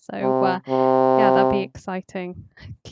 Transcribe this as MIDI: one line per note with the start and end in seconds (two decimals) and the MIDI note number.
0.22 0.51 48
0.70 1.62 48